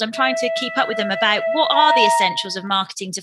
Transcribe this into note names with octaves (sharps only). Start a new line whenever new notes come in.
E5
A#5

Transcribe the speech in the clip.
I'm trying to keep up with them about what are the essentials of marketing to